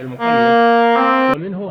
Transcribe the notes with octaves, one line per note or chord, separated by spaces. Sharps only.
A#3
C4